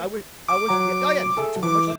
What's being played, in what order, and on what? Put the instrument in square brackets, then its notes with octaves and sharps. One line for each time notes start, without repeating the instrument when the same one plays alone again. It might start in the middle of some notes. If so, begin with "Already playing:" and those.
[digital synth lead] D6
[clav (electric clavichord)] F#3 F#5 A#5 [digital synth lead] D6
[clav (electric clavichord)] G#4 A4 E5
[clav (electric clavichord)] E3 [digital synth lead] D6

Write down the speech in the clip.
I wish. I wish. Yeah. Oh yeah. To, to whom much, has